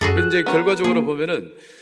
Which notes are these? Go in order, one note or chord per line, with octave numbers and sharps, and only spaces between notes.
F#2 F#4 G#4 A4
F#6
B3 A#4 C#5
A#3 G#4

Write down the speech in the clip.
이제 결과적으로 보면은